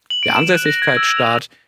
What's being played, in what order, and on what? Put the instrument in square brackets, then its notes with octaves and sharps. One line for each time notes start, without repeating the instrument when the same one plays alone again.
[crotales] F#7
D7
E7
F#6
A#6
G#6
E6
F7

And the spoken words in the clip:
der Ansässigkeitsstaat